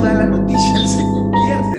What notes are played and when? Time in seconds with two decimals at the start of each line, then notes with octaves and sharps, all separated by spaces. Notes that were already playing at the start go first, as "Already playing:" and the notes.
Already playing: G#1 G2 E3 G#3
0.54 A5
1.33 A#5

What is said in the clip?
da la noticia, él se convierte